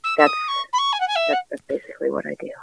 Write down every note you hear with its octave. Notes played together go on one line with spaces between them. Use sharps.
E6
E6
D#6
C#6
B5
C#6
G#5
F#5
G#5
E5
F#5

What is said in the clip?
that's that's that's basically what I do.